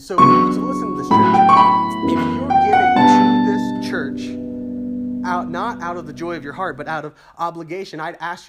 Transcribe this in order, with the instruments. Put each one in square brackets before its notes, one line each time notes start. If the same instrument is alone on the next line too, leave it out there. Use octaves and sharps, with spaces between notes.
[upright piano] E2 C#3 F#3 B3 D4 [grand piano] C#6
[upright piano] A2 F#3 C#4 [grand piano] B5
[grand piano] G5
C#6
B5
[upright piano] F#2 E3 B3
[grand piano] G5
F#5
[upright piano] B2 G3 B3 D4 [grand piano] A5